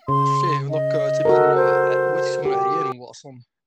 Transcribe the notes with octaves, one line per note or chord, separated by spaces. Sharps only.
C#3 C6
D#5
F#4 A4 A#4
C5
G4